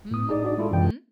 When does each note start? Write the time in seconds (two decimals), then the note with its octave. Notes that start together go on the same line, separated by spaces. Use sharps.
0.11 A2 D#6
0.29 D#4 G#4 D5
0.42 D4 F#4 D5
0.58 G#3 E4 F4 A4
0.71 F#2 C3 E3 G5